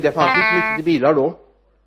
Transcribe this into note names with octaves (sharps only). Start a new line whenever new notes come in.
F3
C4
D4
A3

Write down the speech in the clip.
Det fanns inte mycket till bilar då.